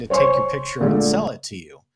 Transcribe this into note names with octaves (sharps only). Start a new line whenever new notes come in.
C5 C#5 G#5 C6 C#6
A#2 D3 G#3 A3